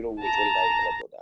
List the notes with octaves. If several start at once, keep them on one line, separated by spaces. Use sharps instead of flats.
A5 A#5